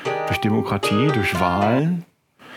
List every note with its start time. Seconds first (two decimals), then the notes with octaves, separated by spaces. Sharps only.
0.05 D#3 G#3 D4 G4
0.83 D#3 G#3 D4 G#4
1.09 G4
1.35 F4
1.61 A#2 G3 D4